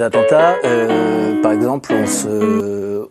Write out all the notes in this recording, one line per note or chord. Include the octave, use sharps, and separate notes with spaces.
A4 C#5
G#4 B4
E4 G#4
F#2 D#3 F#3 D#4 F#4
E2 C#3 G#3 C#4 E4
B3 D#4
A3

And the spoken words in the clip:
attentats, euh, par exemple, on, se,